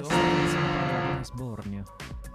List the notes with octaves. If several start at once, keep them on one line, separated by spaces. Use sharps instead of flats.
G1 E2 D3 F3 A#5